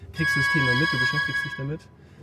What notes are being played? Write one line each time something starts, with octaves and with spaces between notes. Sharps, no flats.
B5 C#6 G#6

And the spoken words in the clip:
kriegst du das Thema mit, du beschäftigst dich damit.